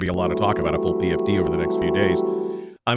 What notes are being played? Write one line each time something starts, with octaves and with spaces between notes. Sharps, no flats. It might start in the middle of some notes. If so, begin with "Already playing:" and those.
E3 F#3 G3 A3 C4 G4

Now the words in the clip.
to be a lot of talk about a full PFD over the next few days. I